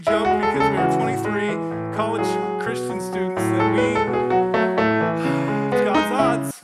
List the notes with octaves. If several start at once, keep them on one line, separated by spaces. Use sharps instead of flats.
G#3 E4
F#4
G#3
A4
C#3
A4
E3 F#4
A2
G#3
E3
A2
G#3
F#3 G#4
F#3
B2
F#3
F#3
A2
G#3 A4
B4
G#3
A4
B2
G#4
F#3 F#4
F#3 A3
A2 A3
E3
C#3
G#3
G#3 B3
G#3 D#4
C#3 E4